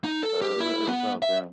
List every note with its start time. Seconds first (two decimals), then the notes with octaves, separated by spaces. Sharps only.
0.04 D#4
0.23 A4
0.42 G4
0.60 E4
0.88 B3
1.22 E5